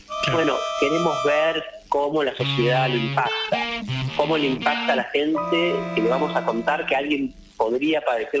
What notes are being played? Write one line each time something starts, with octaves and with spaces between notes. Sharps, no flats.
D#5 E5 D6
C#3
A4
A#3
C3
D#2
A#3
F3 E4 D5 B5 D#6